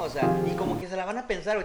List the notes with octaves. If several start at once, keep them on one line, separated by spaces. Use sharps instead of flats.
C3 D#3 F3 F4 G4 G#4
A2 D3